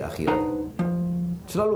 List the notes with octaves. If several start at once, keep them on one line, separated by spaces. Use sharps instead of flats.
D4 D#4 B4 C5 F#5 A#5
F3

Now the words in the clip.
akhirat. Selalu